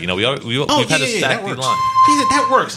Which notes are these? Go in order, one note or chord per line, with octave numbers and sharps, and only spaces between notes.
C6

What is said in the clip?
You know, we, are, we Oh, we've had yeah, a yeah, stacked that D works. line. He said that works.